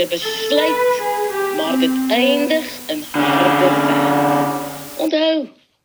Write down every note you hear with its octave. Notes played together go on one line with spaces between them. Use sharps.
A4
B4
G#4
G4
C4
B3
D3 C#4